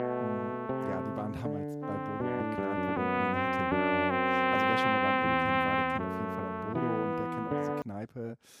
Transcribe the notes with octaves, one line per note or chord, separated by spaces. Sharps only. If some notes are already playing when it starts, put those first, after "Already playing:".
Already playing: B2 A3
C3
D3
C4
B2 D4
A2
G2
F#2
F#2 B3
C4
F#2 D4
C4
E2
F#2 A3
E3 B3
D3